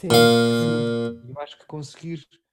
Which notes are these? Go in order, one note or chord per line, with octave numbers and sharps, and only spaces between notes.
A#2 F5